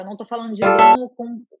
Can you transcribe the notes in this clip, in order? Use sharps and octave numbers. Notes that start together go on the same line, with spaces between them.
G3 F4 A4
A4 C#5 E5 A5